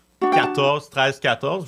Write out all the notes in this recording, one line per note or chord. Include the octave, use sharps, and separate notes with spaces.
D4 F#4
G5
A5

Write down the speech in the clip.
14, 13, 14.